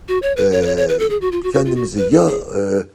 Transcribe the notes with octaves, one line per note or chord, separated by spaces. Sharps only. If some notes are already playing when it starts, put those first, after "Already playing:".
F#4
C#5
B4
C#5
B4
C#5
C#5
B4
A4
G#4
F#4
F4
F#4
F#4
F4
F#4
B4
A4
G#4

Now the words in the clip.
e, kendimizi ya e,